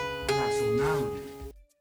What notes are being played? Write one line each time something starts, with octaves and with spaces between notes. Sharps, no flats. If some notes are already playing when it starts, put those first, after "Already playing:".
Already playing: C#3 B4
G#4